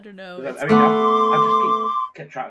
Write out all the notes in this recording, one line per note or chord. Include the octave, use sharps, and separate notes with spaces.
A3 B3 F#5 C6 D6